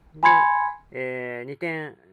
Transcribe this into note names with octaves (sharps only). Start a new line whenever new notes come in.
G#5 B5 C6 G#6 C#7